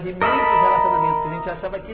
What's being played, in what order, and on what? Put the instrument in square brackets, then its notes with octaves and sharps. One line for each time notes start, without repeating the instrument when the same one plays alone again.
[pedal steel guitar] A#4 D#5 E5 A5 B5